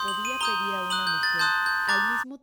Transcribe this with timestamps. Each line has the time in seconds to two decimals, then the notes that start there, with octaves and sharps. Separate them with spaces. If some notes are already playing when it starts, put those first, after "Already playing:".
Already playing: C6 D#6 G6
0.08 F#7
0.25 D#7
0.41 A#5 D#6 G6 G7
0.90 A#5 D#6 F#6 F#7
1.07 G6
1.23 A6
1.39 A5 C6 D#6 F#6 G6
1.66 G6
1.89 A#5 D6 F#6 A6